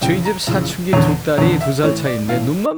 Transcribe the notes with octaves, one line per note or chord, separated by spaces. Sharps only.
F2 C#3 E3 G5
A#5
F2 C#3 E3
E2 D3 C#5
E2 D3 C#5
E5
A2 E3 C#5
D5
A2 E3 F5